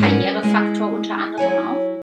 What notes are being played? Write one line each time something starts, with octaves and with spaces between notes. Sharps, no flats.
G3 C4 C#4 A#4 B4 F#5
G#3 E4
F#3 E4 C#5 G#5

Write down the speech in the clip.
Karrierefaktor unter anderem auch.